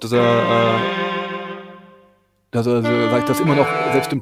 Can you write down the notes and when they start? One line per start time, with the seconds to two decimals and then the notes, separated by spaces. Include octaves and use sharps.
0.13 F3 G3
2.84 D4
3.47 D3 E3